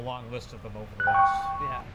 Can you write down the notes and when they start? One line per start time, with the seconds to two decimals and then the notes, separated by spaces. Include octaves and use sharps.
1.00 F#6
1.07 G5
1.14 C#6